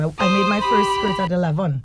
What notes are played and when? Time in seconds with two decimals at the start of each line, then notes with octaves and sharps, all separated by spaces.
0.19 C5 D#6
0.61 G4 B5